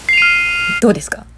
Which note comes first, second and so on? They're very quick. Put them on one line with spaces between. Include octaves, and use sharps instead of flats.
C7 F7 D#7 F6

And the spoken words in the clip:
どうですか？